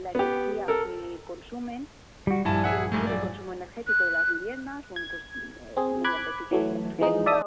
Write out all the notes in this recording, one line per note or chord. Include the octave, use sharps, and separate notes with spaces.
B3 G4
A4 A#4
G3 F#4
A#1 G2 G3 E4 G#5 A5
G#4 E5 F#5
G#2 G3 A3
F#3 D5
F#6
G#6
C4 G#4
B5 D6 F#6 G#6
E3 F#3 A3
E3 F3 G#3 D#4
D5 E5 A5 D#6